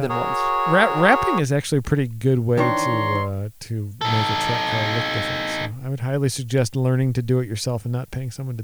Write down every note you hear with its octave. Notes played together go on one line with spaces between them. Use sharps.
F#4 G#4 A#4 C#5
D#3 E3 D4 C#5 A#5 C6
D#4 A4